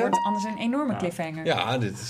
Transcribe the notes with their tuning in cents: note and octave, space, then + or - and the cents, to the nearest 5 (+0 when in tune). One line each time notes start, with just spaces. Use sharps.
A#5 +25